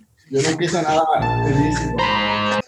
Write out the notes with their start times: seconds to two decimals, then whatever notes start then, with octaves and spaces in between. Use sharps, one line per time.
1.20 A#1 A5
1.99 G#2 C5 A#5 B5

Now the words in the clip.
Yo no quise nada ilícito.